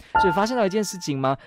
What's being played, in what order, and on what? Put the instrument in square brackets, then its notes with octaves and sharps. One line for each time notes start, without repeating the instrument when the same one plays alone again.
[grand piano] A5 F6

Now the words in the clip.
所以发现到一件事情吗？